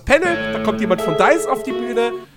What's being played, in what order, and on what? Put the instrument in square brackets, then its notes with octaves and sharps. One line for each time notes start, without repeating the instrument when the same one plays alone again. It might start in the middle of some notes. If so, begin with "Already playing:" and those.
[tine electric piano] G#1 [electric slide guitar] A3 C#5
[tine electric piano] G#4 A4 E6 [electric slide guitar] E5
[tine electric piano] A#3 [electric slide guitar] F#4